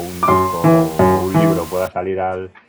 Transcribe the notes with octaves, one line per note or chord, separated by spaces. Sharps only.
D6
F#2 C6
E3
F#2
E3